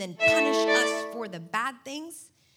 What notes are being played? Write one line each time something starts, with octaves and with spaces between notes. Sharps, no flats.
A3 E4 A4 E5
D5